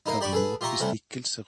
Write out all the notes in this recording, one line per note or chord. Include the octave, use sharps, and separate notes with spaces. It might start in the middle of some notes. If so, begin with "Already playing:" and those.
D#4 E4 A#4 F5
G4 D5 B5 C#6 D6
G#4 A4 B4
F4 G4 E5 A#5 C#6
C3 G3 A3 C#4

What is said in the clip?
tar imot bestikkelser